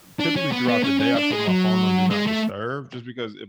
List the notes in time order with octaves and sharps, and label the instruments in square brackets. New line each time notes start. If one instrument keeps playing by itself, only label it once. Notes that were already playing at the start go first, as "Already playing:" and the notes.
[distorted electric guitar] D4
C#4
B3
B3
C#4
C#4
D4
G#3
F#3
G#3
A3